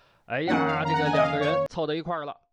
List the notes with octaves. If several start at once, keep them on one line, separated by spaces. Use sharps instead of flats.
F2 D#3 A#3 C#4 F#5
F5
A#5
F#5
G#5
D#5
F5
C#5